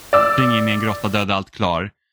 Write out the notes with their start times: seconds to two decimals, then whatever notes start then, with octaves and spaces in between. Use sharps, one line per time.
0.13 D5 E6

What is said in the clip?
spring in i en grotta, döda allt klar.